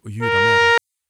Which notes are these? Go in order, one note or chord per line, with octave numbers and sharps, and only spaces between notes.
A#4